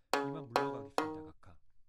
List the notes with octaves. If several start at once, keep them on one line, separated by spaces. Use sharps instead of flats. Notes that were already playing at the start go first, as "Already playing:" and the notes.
C#3
C#3
D#3